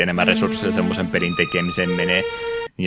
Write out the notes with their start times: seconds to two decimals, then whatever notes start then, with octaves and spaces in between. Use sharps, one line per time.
0.13 A3
1.15 D#6
1.79 A#4